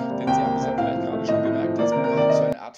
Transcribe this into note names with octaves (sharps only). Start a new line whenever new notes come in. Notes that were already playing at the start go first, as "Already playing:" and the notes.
Already playing: C3 A#3 F5
G3
C2 G5
A#3
C3
A2 F5
F3
A3
A2 D#5
A2
F3
A#3 D5
A#4
C3
A#4
D#3
D5
D#5